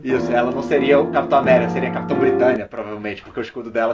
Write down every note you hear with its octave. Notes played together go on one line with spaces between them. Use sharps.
E2 E3 A#3 F4
F2 E3 A#3 C#4 F4
G#2 F3 A#3
G#2 G3 C#4 F4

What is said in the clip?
Isso, ela não seria o Capitão América, seria Capitão Britânia, provavelmente, porque o escudo dela